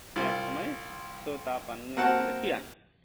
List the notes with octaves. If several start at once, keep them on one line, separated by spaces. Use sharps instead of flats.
C2 F4
A#3 C4 F#4 F#5 A5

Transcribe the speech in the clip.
එයට තමයි සෝතාපන්න කියල කියන්න.